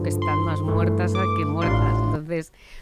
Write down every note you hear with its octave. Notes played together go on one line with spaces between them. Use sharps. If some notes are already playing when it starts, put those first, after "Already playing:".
Already playing: G2 D3 F3
C6
G2 E3 A3
D6
A1 A2 G3 D4 F4 C6